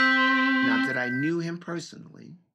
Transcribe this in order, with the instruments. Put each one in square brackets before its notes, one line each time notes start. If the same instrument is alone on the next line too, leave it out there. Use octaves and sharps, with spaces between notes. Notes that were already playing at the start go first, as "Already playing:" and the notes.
Already playing: [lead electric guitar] C4 [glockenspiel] G6 B6